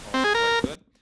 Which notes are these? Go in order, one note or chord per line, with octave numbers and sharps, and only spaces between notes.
C4
G#4
A#4